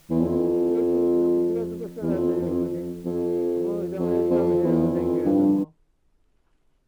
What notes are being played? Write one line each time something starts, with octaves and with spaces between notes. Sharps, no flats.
E2
F2
E2
F2
F2
F2
F2
F2
E2
F2
G2